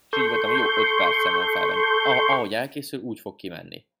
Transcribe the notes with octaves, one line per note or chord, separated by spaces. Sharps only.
A4 C6 C#6 G6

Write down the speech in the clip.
És így voltam, hogy jó, 5 percen van felvenni. Ah- ahogy elkészül, úgy fog kimenni.